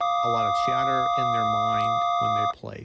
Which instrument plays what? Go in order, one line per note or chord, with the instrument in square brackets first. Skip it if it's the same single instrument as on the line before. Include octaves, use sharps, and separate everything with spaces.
[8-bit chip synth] F5 D6 D#6